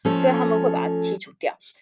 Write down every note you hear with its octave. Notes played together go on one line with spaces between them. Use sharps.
F3 A3 C#4 A4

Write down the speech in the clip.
所以他们会把它剔除掉。